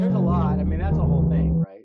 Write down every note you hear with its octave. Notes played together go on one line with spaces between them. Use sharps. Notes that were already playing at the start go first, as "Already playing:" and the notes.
Already playing: F#3
C#3
D#2
D#2
E1
D#2
D#3
C#3 E3
C#2
C#2